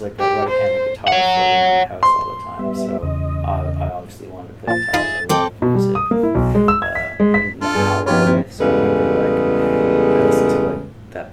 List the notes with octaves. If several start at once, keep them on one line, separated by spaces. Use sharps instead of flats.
G4
C5
C#5 F#5
C6
G3 B3 E5
E2 C#3 D#5
A#2 F3 A6
D#4 F4 G#4 E5 B5
C4 A4 G5 D6
B2
G3
D#6
A#3
E4
B1
G#3
E6
G#6
B6
G#3
B6
D4 F4 A4
G2 B3 G#4
G2 F3 B3 C#4 D#4 F4 G4 C#5
D#2 C4 E4
E2 C#3 G3 G#3 A4 B4